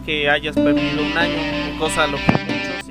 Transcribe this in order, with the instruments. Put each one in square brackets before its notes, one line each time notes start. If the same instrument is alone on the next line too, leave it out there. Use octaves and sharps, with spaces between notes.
[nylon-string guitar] D4
[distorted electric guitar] F3
G3
[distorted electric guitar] D3 [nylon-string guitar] D4
[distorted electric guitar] D#3
F3
G3
G3
[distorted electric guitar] G3 [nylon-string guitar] D4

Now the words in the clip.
que hayas perdido un año o cosa a lo que muchos